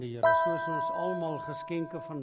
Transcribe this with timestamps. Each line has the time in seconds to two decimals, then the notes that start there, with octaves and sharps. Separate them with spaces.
0.23 E5 B5 G6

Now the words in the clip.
die Here, soos ons almal geskenke van